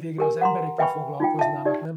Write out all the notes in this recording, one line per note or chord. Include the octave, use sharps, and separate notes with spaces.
G4 A#4 G#5
F#5 A#5 C6
B4 E5 G5 G#5 B5 C#6
D#4 F4 G5
E5 A5
D#4 G4 D5